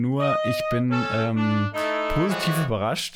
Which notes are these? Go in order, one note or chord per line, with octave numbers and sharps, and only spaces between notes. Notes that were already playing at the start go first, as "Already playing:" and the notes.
D#5
C#4 A4
D4
A3 D#4 E4
A2 E3 F3 G#3 F#4 C#5